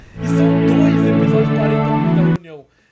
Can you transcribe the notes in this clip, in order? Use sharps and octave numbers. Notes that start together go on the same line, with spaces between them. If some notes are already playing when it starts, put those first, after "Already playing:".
A2 E3 A3 C#4
D3 A3 D4 A4
E3 B3 F#4